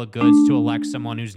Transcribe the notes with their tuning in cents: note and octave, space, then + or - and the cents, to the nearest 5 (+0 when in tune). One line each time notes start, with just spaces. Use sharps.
A3 -5 D4 +0